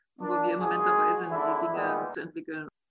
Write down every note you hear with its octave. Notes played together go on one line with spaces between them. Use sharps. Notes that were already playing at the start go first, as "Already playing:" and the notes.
A#3 D4
G#3 F#4 G#4
G#1 D3 E4
A#2 G3 G#3 B3 D#4